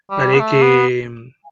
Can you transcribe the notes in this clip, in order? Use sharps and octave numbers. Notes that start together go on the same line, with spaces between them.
G3
B3
A3
B3